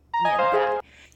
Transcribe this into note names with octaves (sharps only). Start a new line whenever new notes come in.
A#5
D#5 G#5
C5 F5
G#4